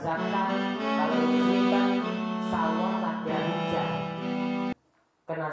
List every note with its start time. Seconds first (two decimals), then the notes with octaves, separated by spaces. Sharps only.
0.16 F#3 A3
0.46 G3 B3
0.78 A3 C#4
1.09 G3 B3
2.02 F#3 A3
3.27 E3 G3
4.20 G3 B3